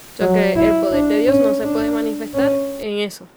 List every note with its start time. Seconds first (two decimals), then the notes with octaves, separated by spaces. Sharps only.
0.21 F#3
0.56 E4
0.92 D4
1.28 C#4
1.63 D4
2.34 C#4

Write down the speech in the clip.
O sea que el poder de Dios no se puede manifestar en eso.